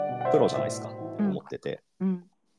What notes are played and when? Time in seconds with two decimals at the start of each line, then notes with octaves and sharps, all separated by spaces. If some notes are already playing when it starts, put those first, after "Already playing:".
Already playing: D3 G3 D5 F#5
0.09 B2
0.21 F#5
0.25 C5 E5
0.55 A2 C5 E5
1.01 E3